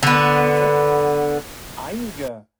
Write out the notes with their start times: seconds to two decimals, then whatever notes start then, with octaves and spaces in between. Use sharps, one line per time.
0.03 D3 B3